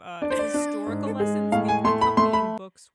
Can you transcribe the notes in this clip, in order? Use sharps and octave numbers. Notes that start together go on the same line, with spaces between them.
D4 D5
C5
D5
D4
G#2
G#3
A2 F5
G#5
A3 C6
B5
A3 C6
B5